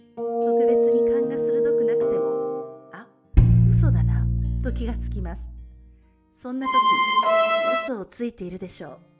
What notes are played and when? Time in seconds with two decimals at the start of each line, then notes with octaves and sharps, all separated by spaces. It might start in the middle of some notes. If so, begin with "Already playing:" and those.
0.17 A#3
0.68 D#5
1.22 D#3
2.01 C3
3.37 A#1 A#2
6.65 C6
7.26 E5